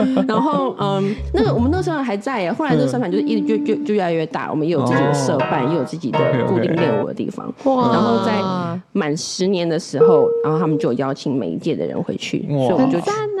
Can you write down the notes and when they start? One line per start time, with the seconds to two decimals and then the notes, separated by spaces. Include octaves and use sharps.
0.02 C4
0.37 A#5
0.58 F#4
0.81 D3
1.18 C#2
1.46 C#3
1.59 F2
1.76 D3
3.10 D4
4.91 C#4 A#4 B4
5.39 A2 D#3 F#3 D#5 A#5
6.13 D3 A#4 C#5 D#5 A#5
6.77 A3 A#3 F#4 A#4 D5
10.00 A#4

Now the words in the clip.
然后嗯，那个我们那时候还在呀，后来那个社团就是一直就就就越来越大，我们也有自己的社办，也有自己的固定练舞的地方。哇！然后在满十年的时候，然后他们就邀请每一届的人回去，所以我们就去。